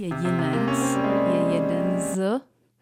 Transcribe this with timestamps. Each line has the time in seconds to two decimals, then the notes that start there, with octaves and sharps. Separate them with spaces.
0.11 C3
0.25 C3
0.39 C3
0.53 A#3
0.68 C#4
0.81 C4
0.95 G3
1.04 G#3
1.09 G3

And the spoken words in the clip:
jedinec je jeden z